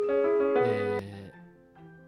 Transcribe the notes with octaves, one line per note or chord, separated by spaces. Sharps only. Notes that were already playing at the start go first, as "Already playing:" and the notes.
Already playing: G#4
C#4
E4
C#4
B3
G#4